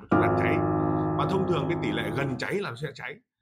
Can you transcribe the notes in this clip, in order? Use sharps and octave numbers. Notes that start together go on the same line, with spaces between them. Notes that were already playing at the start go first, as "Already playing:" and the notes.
G#1 F2 D#3 D6 F6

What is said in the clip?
cho chúng ta cháy. Và thông thường cái tỷ lệ gần cháy là nó sẽ cháy.